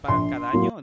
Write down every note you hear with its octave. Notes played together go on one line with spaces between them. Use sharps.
A#1 C6
A2 F#3 A#3